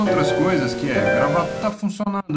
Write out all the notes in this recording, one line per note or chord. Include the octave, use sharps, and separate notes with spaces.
A#2 F#3 A#3 D4 F#5
G5
F#5
C3 D#3 G3
G5
F#5
F5
E5
E5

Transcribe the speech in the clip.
outras coisas que é, o gravador tá funcionando,